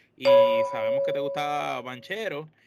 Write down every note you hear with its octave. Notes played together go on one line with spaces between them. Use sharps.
C#5 B5